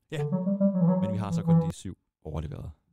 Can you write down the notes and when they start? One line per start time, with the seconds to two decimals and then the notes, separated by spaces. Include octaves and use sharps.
0.18 D3
0.32 F#3
0.46 G3
0.60 G3
0.74 F#3
0.81 E3
0.88 F#3
1.01 F#3
1.30 E3
1.46 E3